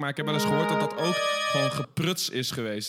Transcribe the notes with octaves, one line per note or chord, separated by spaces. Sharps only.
G#3 A#4
D5 D#5 G#6